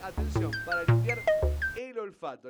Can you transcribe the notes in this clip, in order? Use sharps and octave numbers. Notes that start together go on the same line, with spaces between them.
D2
A2
G6
F6
A#2
C7
D#5
D2
G6